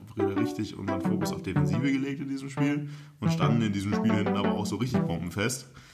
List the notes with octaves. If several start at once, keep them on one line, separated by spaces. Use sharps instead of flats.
E4 G4
D4 F#4
C4 E4
D3 F#3
E3 G3
D3 F#3
E3
D3
E3
D3 F#3
F#3 A3
F#3 A3
G3 B3
F#3 A3
E3 G3